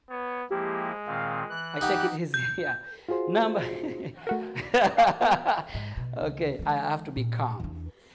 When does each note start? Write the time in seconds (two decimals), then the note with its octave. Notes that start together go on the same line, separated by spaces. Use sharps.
0.10 B3 C#5
0.50 F3 G#3 A#3 E4 G4
1.07 A#2 D#3 C4 F5
1.49 E3 F#6
1.81 D#4 G4 F#5
2.34 G6
3.09 F4 F#4 G#4 C5 C6
4.27 A3 F#4 A#4
4.97 F5 F#5 G#5 C#6 D6
5.21 B3
5.74 G#2
5.97 B2
6.21 C#2
6.59 E3 G#3
7.16 A#2
7.60 E2 D4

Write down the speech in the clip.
I take it here. Number. okay, I have to be calm.